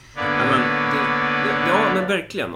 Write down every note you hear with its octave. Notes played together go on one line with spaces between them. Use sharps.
D3 A#3 B3 B4 C#5 D5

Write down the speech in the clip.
Nej, Eh, men, det, ja, ja, men verkligen.